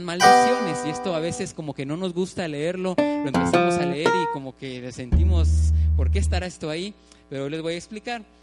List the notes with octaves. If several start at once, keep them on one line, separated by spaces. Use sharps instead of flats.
B3 G4 D#5 F#5 G5 B5
D4
F2
F3
A#4
D#2 E3